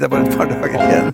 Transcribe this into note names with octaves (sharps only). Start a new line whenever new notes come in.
C2 A#2 G#3 C4
C2 A#2 G#3 C4 F5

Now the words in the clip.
Det er bare et par dager igjen.